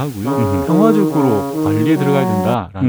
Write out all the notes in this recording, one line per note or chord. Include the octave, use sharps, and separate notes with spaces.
C#3
D#3
C#3
D#3
F#3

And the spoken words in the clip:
하고요. 으흠. 평화적으로 관리에 들어가야 된다라는